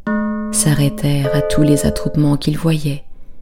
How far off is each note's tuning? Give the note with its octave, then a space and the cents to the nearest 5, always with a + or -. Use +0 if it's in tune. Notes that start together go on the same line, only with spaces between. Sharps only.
A3 -40 C#6 -40
A4 -20 C5 +0 D#5 -25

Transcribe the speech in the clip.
s'arrêtèrent à tous les attroupements qu'ils voyaient,